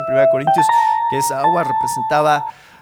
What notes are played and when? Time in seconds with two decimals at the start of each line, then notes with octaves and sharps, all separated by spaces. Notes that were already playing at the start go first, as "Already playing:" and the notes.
Already playing: E5
0.47 G5
0.58 A5
0.69 A#5
1.44 A5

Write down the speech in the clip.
en 1 Corintios que esa agua representaba